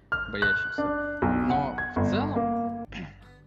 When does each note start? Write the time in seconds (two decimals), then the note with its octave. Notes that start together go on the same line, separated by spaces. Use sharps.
0.12 F6
0.42 F#6
0.78 D4
1.22 B1
1.50 F#5
1.78 G#6
1.96 G1
2.36 A#3